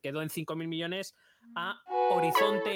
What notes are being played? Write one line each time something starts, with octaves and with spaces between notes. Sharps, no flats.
A#3
F#4 B4 G#5
E4 A4 C#5 B5